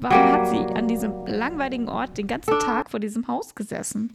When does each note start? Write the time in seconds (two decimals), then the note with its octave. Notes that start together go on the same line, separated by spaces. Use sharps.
0.10 F#3 G3 A#3
2.48 D4 A4